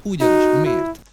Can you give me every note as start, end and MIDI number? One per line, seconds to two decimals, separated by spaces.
0.20 0.63 63
0.20 0.81 66
0.65 0.91 64